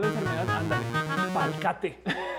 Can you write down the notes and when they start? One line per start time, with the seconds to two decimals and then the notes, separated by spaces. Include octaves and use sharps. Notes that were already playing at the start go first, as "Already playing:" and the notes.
0.02 D#3 D#4
0.25 A#2 F#4
0.48 G#2 G#4
0.71 A#2 F#4
0.93 D#3 D#4
1.09 C#4
1.17 F#3 D#4
1.39 D#3 C#4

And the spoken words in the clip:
la enfermedad. Ándale, palcate.